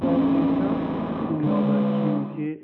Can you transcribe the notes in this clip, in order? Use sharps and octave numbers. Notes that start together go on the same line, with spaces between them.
A1 F2 C4 C#4
D3 G#3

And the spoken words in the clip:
bor deyilsa bu dunyoda kimki